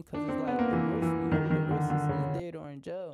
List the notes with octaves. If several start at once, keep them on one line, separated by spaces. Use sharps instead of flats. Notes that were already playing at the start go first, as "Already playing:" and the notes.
D4
C4
B3
A#3
E3
E3
D#3
D#3
D3
D3
C#3